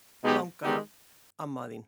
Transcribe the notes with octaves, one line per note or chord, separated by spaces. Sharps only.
B2 G#3 B3 D#4 G4
D#3 G#3 B3 D#4 G4